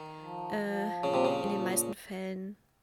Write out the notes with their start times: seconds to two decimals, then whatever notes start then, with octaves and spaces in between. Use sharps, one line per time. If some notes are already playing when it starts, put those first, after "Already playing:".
Already playing: D#3
0.19 F3
0.61 F3
1.03 A#2 C#3
1.14 C3
1.25 C#3
1.45 A#2